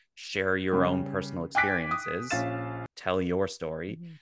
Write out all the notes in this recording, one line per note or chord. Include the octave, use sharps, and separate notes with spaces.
C#3 G3
G5 G#5 D6 F#6 B6 D7
D#6
A#1 C#4 F5 A6 E7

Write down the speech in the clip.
Share your own personal experiences, tell your story,